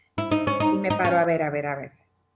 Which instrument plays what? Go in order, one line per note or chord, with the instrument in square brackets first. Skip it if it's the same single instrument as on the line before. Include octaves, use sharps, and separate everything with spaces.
[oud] E4
D#4
C#4
D#4
D#4
C#4